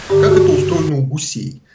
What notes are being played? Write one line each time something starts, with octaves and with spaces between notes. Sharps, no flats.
G2 D3 G4
F#4